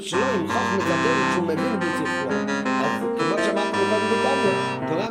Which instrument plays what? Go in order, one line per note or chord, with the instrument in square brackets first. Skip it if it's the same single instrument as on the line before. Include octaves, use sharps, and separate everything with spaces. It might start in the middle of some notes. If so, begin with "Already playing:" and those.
[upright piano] G2 [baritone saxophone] C3
[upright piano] G2 [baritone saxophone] A#2
[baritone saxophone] A#2
[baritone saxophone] C3 [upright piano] E3
[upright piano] G2
[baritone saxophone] E3 [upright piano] C4
[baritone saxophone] F3
[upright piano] C4
[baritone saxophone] F3
[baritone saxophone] C#3 [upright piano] G#3
[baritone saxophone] C#3
[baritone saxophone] C3 [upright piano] C4
[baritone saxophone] A#2
[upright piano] A#3
[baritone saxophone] E3
[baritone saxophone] F3 [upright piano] E4
[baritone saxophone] G3
[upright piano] G#2 [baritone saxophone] G3
[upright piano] A#3
C3
C3